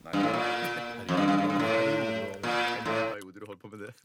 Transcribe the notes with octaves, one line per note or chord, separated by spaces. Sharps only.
G2
A2
A#2
F2
G2
G2
G2
G2
A2
A#2
A2